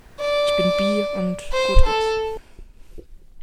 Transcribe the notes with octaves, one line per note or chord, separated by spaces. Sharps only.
D5
C5
A4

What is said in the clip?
ich bin bi und gut ist.